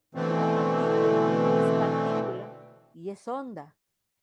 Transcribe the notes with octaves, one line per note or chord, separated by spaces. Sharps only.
B2 D3 E3 A3 C4